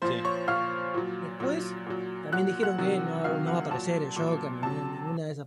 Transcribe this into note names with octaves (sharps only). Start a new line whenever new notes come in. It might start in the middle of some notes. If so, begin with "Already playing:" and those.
A#2 F3 C5 C6
C#5 C#6
A#2 F3 F5 F6
A#2 F#3
A#2 F#3
A#2 F#3
A#2 F#3 F#5 F#6
F#5 F#6
C3 D#3 F#3
C3 D#3 F#3 F5 F6
F#5
A#2 F#3 A5
A#2 F#3
C3 F#3 A5